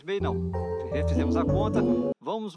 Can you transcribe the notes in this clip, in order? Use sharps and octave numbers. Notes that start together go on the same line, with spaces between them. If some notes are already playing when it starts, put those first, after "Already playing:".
F2 G4
A4 C5 G5 A#5
E2 D5
B3 C#4 D#4 E4 A4
A1 G2 D3 C#5
A#3 B3 F4 G#4 C#5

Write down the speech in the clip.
e meio não. Refizemos a conta, vamos